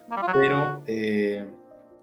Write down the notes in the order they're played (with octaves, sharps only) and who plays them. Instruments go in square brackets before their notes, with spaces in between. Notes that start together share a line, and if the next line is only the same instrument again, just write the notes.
[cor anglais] A#3
G3
F4
F#3
F#4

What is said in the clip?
Pero, eh,